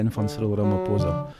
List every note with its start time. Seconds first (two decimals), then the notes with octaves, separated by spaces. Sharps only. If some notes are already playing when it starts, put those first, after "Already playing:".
0.15 D3
0.62 F#3
0.99 C#3 E3 F3 D4